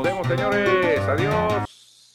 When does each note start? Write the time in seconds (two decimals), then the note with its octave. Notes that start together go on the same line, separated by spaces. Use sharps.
0.04 G4
0.24 C3
0.38 C4
0.52 G#3
0.66 F#4
0.82 D4
0.96 G2
1.18 D3
1.31 F2
1.50 G#2